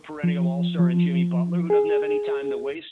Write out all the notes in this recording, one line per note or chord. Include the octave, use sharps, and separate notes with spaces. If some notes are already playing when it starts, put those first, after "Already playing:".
F3
F3
G#4